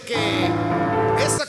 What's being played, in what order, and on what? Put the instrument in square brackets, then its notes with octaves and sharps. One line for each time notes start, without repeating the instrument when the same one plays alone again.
[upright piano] A1 G2 E3
F4
A1 G2 D3
A4
G4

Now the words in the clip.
que esa